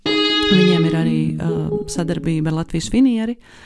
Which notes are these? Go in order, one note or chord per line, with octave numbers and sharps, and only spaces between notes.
D#4 G#4
D#4
D#3
D#4
A#3
D#3
G#4
G#4
C#4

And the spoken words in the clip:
Viņiem ir arī uh, sadarbība ar Latvijas finieri.